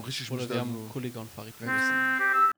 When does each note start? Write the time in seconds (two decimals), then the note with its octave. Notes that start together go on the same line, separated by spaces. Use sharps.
1.67 C4
2.20 G4
2.34 E6